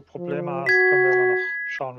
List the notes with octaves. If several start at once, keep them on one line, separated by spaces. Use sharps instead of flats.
F3
F#4 G#6 B6